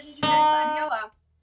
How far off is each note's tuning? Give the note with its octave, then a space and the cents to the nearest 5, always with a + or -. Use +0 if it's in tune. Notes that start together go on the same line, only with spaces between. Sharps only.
D#4 -35